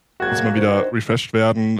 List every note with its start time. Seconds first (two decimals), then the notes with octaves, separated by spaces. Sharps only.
0.20 F#3 G#3 A#3 F#4 G#6
0.53 D#3 D4 C5